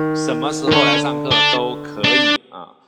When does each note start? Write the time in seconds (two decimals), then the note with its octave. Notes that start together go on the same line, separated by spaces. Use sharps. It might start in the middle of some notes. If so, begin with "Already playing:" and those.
Already playing: D#3
0.67 D#3
0.72 D3 C#4
1.31 D4
2.04 D4